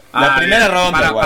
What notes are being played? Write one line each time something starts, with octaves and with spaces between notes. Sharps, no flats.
G6
A6
G6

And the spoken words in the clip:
La Ah, primera bien. ronda Para, igual.